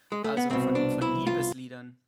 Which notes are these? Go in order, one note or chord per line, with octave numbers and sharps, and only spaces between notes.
G#3
A3
B3
C2 B2 C4
D4
E4
F4